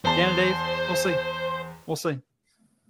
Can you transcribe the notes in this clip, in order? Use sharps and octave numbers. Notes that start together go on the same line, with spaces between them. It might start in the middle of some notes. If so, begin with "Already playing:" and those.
E2 C5 A5